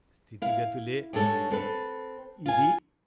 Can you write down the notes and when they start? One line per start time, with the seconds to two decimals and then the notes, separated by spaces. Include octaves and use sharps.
0.42 E4 F5
1.13 G2 G#3 D4 A4 C#5
1.50 C4 A4 B4
2.46 F4 G#5